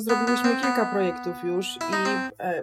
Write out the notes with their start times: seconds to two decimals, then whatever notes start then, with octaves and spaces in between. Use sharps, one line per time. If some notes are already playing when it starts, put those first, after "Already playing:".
0.10 B3
0.27 B3
0.44 C4
0.63 B3
1.81 E4
1.93 D#4
2.05 C4